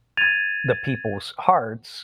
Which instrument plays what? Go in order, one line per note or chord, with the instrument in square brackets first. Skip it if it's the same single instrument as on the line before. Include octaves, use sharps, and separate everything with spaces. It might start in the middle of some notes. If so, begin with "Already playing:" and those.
[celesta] G#6 A6 D#7 F7